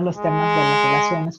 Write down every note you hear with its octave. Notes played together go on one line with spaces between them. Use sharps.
G#3